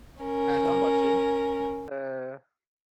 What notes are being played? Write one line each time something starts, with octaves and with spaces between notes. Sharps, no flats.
C#4 A#4